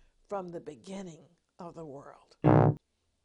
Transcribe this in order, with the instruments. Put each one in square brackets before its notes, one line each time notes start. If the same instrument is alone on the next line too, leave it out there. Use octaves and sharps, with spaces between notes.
[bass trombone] B1 [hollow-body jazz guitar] A2 D3 D#3